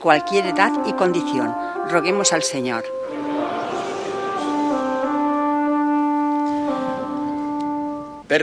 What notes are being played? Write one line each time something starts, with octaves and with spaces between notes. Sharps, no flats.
F4
D4
C4
D4
F4
G4
C5
C5
D4
F4
G4
G4
D4
C4
D4
D4
C4
D4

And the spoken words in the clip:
cualquier edad y condición. Roguemos al Señor. Per